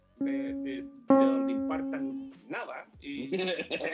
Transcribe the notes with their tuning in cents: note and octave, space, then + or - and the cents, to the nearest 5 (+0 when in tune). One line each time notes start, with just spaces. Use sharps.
C#4 -10
C#4 -40